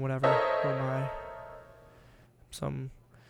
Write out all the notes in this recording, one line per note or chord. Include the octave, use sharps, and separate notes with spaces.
A4 A#4 C5 C#5 D#5 E5